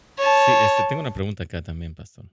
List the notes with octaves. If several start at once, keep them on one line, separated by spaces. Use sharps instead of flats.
C#5 A5